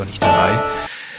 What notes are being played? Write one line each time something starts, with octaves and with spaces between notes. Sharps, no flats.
G#3 D4 A4 D#5 E5 A5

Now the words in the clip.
auch nicht dabei.